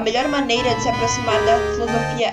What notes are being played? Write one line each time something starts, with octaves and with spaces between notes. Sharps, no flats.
C5
G#1 C#2 A#2 D3 A4 B5
B3
D2 G4 G#4 A#4 D#5
D3 A#3 C4 D#5 G5 A5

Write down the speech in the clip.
melhor maneira de se aproximar da filosofia